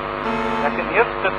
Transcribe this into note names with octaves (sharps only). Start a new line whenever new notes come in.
A#3 A4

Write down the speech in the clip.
لكن يسقط